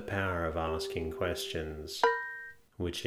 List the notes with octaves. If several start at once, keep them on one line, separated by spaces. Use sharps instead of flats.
G4
A#4 B5 G6 A#6